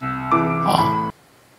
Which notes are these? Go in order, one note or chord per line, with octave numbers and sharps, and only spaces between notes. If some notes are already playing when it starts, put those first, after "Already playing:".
Already playing: C2 E6
E3 D6
A2 B5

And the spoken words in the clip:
啊。